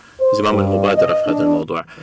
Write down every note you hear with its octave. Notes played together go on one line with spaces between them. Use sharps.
C5
G2
D#5
D4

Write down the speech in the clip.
زمام المبادرة في هذا الموضوع.